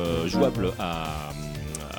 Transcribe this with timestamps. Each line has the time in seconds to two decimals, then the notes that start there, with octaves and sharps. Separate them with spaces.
0.10 A#2
0.32 F#3 A#3 D#4 A#4
0.54 A#2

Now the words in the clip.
jouable à,